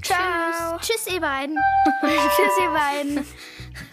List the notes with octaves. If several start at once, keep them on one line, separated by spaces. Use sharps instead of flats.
G5
D5
B5